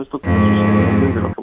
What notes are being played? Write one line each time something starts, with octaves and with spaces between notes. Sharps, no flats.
F2 G#2